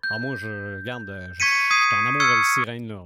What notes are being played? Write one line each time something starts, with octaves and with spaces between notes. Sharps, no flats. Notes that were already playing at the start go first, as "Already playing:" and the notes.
G6
C#6 G#6 B6 C#7 D#7
D#6 G#6 C7 D#7
C#6 E6 F6 G#6 C#7